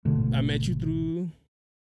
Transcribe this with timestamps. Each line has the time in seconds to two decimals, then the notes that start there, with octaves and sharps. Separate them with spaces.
0.05 G#1 B2 D3 A3